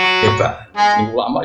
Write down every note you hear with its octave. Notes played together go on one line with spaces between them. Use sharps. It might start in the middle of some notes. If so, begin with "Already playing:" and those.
Already playing: F#3 F#4
G#3 G#4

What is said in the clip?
hebat. Jadi ulama